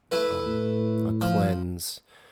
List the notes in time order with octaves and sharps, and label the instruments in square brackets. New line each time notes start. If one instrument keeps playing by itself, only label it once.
[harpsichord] A3 E4 B4
[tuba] A2
[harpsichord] F3